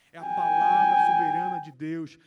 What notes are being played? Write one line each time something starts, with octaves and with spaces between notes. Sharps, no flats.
G5 G#5